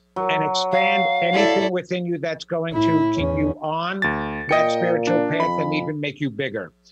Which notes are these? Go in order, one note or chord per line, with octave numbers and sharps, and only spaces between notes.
F#3
F5
E4 A4 D5
A2 E4
E2 C#4
D2 A6
A#2 D#5 G5 C#7
D4
F2 B5